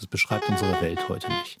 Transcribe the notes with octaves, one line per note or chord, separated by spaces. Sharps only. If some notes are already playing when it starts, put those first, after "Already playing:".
F#4
G#4
F#4
G#4
F#4
F#4
F#4
F4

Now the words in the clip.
Das beschreibt uns unsere Welt heute nicht.